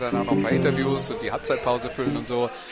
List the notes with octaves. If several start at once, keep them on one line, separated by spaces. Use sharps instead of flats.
D3 G3
D3 G3
C3 F3
D3